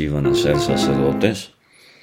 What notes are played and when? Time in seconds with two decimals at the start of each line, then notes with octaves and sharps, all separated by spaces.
0.25 A2 F4
0.54 F4
0.69 G#3 C4
0.83 E4